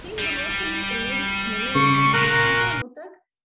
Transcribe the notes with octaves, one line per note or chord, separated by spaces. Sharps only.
G3
C#3 C#6
A#2 A#4 F#6